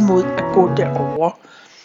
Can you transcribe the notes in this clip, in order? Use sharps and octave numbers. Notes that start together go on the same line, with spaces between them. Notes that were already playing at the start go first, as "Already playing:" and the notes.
Already playing: B2 E5
C#4
C#4
E3 A#5
A#3
C#3 G#5
B3 E5
C#4 G#5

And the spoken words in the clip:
mod at gå derover,